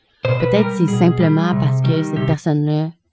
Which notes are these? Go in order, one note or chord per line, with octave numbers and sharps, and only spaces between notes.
B2 C5
B4
G3 A#4
B2 G#4
G3
C3
D#3 G3
C3 G4